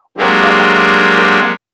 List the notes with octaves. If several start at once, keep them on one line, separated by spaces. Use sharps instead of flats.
F#3 G#3 A#3 C4 D4 G4